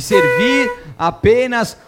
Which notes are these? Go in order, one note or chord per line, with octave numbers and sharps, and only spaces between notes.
B4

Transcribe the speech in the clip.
servir apenas